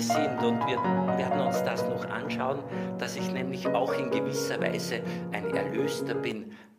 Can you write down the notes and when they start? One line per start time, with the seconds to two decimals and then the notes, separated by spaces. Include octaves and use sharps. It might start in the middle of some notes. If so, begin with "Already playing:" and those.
Already playing: A#2
0.10 F5
0.15 D#5 F#5
0.38 A#2 F#5 A#5
0.61 G#5 B5
0.77 B5
0.84 F#3 F#5 A#5
0.97 G#5
1.08 D#5 F#5
1.31 F#3 C#5 F5
1.46 F5
1.54 B4 D#5
1.78 A#2 B4 D#5
2.25 A#2
2.72 F#3
3.18 F#3
3.65 C#3 B4 D#5
3.88 A#4 C#5
4.11 C#3 G#4 B4
4.35 A#4
4.59 F3
5.05 F3
5.43 A#4
5.52 C#3 G#4 B4
5.78 G#4
5.83 A#4
5.99 C#3
6.14 G#4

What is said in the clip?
sind. Und wir werden uns das noch anschauen, dass ich nämlich auch in gewisser Weise ein Erlöster bin